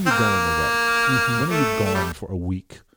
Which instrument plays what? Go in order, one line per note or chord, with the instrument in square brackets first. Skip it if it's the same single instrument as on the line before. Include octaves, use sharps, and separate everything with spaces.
[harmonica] C4
A#3
A3
A3
G3